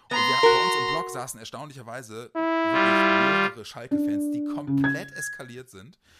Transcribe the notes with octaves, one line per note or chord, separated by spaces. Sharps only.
B3 A#5 C6
F#4 A#4
E4
G3 F4
D4
C#3
G#6